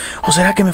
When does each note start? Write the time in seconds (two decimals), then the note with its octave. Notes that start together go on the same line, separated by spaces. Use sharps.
0.24 A5